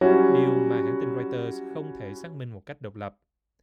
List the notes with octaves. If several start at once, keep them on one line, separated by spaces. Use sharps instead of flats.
F#3 G3 C#4 E4 F#4